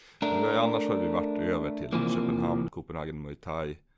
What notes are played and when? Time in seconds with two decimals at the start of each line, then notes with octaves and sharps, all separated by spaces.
0.22 A3 D4 A#4
1.93 C3 E3 F3 A#3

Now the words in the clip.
Men vi har ju annars har vi varit över till Köpenhamn, Copenhagen, Muay Thai.